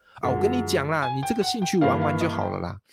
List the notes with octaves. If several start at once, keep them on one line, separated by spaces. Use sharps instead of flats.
F#2 D3 F3 G#3
G#5
G5
F#5
G5
G2 E3 G3 A#3 F5
F5
D#5
G5